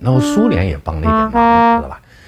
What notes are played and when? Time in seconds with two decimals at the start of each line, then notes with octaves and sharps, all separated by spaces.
0.14 D4
1.04 A3
1.34 A#3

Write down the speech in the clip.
然后苏联也帮了一点忙，知道吧？